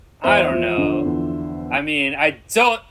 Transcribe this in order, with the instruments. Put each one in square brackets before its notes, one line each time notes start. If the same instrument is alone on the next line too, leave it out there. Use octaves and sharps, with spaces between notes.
[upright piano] E2 [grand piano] C5 E5
[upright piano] F3
D3
E2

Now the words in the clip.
I don't know. I mean, I don't.